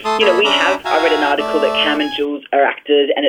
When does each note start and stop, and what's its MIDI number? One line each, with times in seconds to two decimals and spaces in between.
0.05 0.17 57
0.05 0.17 69
0.05 0.17 81
0.05 0.17 84
0.05 0.17 87
0.21 0.39 58
0.21 0.39 69
0.21 0.39 73
0.21 0.39 75
0.21 0.39 83
0.44 0.74 61
0.44 0.74 62
0.44 0.74 76
0.44 0.74 82
0.44 0.74 83
0.44 0.74 86
0.85 1.32 66
0.85 1.32 76
0.85 1.32 77
0.85 1.32 80
0.85 1.32 82
1.38 1.96 57
1.38 1.96 74
1.38 1.96 76
1.99 2.16 80